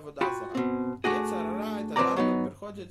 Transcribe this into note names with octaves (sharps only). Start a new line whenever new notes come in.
F4 F#4 G5 B5
B2 C4
A3 D4 F#4 G#4
F3 C4 B4 C#5 D5 A#5
F#3 B3 D#4